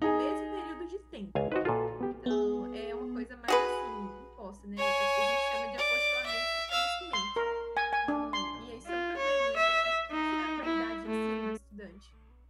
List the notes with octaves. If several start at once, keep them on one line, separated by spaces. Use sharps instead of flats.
D#4 G#4 G#5
C#2 F5 G#5
D#4 F#4 B4 C5 D#5
A#2 F4 F#4 A4 B4
B3 G4
B3 G#4
F#4 G#4 B4
C#5 G#5
D5
E5
F5 E6
C6
A#4
G#5
G#5
D4
C6
F4
C#5
E5
D#4
E4
A3